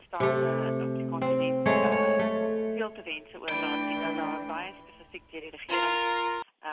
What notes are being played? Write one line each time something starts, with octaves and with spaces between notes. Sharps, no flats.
C3 A3
C4
G#3 A3 C#5
C#5
A3
E3 A3 D4 G5 B5
F4 A#4